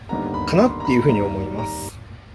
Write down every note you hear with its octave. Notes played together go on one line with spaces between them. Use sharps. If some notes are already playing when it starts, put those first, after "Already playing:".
D#2 D3 G3 B3 A#5
B5
C6
A#5
B5
D#2 D#3 G3 A#5
A#5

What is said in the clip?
かなっていうふうに思います。